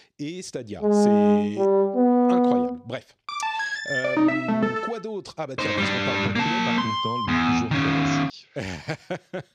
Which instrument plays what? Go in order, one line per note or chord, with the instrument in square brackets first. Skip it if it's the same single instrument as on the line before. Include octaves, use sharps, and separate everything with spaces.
[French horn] G#3
G3
B3
[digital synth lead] D6
A5
G#6
A6
A6
D5
D#4
E5
A3
A4
A4
[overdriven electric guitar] D#4 C5
G3 D4
A#3 A5
C6
E2
D#3 C#4